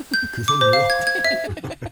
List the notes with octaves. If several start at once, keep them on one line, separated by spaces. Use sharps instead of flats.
G6
D6
C5
F5
G#6
G#6
E5